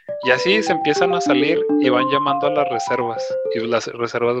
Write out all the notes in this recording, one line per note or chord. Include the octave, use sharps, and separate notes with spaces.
D5
B5
B4
E4
G5
G5
G4
F5
D4
A4
A4
D4
C5
C6
C6
F5
C5
F5
G5
B5
G5
C5
C5
A4